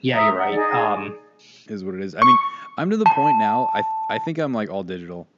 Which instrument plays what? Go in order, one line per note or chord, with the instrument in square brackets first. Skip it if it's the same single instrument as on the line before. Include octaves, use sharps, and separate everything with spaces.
[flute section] E5 A#5 D#6
F#5
D#4 G#4 D5
[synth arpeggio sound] C#6
[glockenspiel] A5